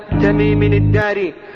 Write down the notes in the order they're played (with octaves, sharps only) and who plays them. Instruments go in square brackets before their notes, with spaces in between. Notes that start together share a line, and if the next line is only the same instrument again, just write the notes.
[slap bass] G#1 G#2 D4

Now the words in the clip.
تميم الداري